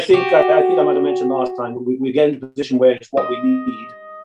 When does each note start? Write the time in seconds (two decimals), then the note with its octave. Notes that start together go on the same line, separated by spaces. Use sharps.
0.13 F#4 G4
3.17 D#5